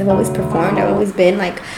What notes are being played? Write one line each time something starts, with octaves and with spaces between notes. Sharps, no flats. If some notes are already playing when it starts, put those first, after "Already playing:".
Already playing: C3
D2 F#3
D2
G#3
D#3 G3
F#3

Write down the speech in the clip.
I've always performed. I've always been like